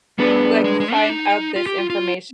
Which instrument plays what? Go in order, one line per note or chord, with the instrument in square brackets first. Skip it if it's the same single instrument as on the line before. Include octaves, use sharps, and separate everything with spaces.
[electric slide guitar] G3 D4 G#4 B4 [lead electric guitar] B3
[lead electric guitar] G#3
G#3
D4
D#4
F4
G4
F4
F4